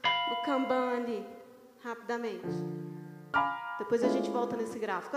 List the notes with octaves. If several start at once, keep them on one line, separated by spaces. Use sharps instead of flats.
F5 B5
D3 F3
F5 G#5 A#5 B5 D6 F6
G#3 A3 C#4 E4 F4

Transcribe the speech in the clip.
do Kanban ali, rapidamente. Depois a gente volta nesse gráfico.